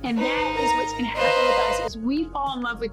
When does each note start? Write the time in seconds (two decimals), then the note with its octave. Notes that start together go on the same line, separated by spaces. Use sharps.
0.17 D#4 B4 C5
0.53 A#4 A#5
1.17 B4 C5 D#5 F5 A#5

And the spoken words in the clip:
And that is what's going to happen with us as we fall in love with